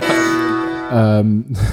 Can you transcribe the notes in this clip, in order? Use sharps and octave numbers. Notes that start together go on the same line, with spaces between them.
B2 E4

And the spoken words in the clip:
auf jeden Fall. Ähm,